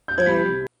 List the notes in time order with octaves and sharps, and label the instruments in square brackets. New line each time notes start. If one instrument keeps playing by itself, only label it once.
[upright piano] G6
G#6
C2 B5 B6
C3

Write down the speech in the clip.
eh,